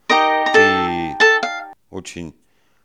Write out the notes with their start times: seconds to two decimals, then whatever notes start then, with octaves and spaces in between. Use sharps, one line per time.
0.09 D#4 G4 A#4 D#5 A#5
0.46 A#5
0.54 A4 A5
1.20 A4 A5
1.43 F5